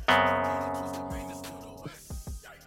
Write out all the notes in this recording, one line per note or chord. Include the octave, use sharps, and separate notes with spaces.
F#2 C#3 B3 C4